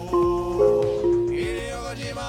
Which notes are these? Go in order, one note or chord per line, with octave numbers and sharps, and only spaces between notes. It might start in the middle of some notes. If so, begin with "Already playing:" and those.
F4 C6
G#4 C5
F4